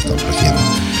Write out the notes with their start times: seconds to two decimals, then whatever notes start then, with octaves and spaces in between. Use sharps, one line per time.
0.03 D3 A3 D4
0.14 F4
0.24 E5
0.34 F5
0.45 C#3 G3 A#3 E5